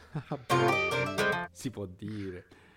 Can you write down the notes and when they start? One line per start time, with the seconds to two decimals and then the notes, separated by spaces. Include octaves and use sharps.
0.50 A2 C3 B3 F4
0.68 G4 D#5
0.91 C3 D4 A#4
1.06 E5
1.18 G3 G#3 A#3 C4
1.32 F3